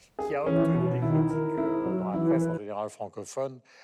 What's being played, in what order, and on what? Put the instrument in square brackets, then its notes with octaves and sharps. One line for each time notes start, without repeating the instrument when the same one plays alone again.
[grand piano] G#4
[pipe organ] E3 [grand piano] C#4
[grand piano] B2
[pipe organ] D#3 [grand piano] E4
[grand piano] A#4
E4
F#3
[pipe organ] E3 [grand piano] E4
[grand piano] B4